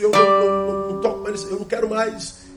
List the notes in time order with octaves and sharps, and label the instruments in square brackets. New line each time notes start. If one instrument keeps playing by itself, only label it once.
[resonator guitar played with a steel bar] G3 D5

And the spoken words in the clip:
Eu não, não, não, não toco mais Eu não quero mais.